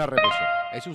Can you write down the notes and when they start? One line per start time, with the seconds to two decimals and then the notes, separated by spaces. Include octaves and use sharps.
0.18 D#5
0.24 C6
0.31 F5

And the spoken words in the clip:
es represión, es un